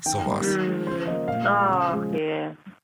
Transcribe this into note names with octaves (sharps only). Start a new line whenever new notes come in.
D#3 G5
G3 A#3
D#3
G#3
C#3 C5
F3 A#3 D#5
A#2 F5
G#3
C#3
F3
G#3